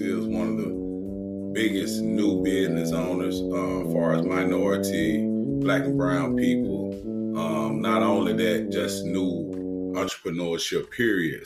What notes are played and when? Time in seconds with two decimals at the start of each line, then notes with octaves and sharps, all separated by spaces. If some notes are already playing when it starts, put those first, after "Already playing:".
Already playing: A2
0.62 F#2
1.02 G2
1.82 A2
2.23 F#2
2.63 E2
3.04 F#2
3.83 E2
4.23 F#2
4.63 G2
5.03 A2
5.44 C#3
5.84 C#3
6.23 B2
6.65 G2
7.04 A2
7.85 A2
8.24 A2
8.65 G2
9.45 F#2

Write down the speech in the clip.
is one of the biggest new business owners uh, as far as minority, black and brown people. Um, not only that, just new entrepreneurship, period.